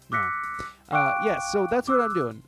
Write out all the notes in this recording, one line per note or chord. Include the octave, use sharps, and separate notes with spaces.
D6 E6 F#6 A#6 B6 C#7
F5 G5 C#6 D6 F#6 D7
D6 E6 F#6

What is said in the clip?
No. Uh, yeah, so that's what I'm doing.